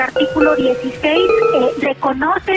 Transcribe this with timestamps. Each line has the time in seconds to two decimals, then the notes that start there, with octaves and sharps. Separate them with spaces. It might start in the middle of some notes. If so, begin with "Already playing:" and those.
0.16 C5
0.41 B4
1.16 A#4
1.29 A4
1.42 A#4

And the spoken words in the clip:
artículo 16 eh, reconoce